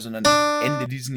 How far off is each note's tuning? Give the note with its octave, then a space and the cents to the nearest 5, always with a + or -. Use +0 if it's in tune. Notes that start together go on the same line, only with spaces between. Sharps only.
D4 +10